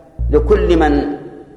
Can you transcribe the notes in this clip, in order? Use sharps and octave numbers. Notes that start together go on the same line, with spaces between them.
A#1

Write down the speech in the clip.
لكل من